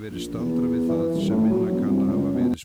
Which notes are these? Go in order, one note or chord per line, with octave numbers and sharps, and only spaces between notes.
A#1
E2
E3
D#1
A2
F#3
E1
C2
C#2
B2